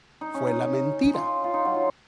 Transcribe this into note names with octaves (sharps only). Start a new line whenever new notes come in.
D#4
C#4
D#4
F4
F4
D#4
F#3
F4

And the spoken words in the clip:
fue la mentira.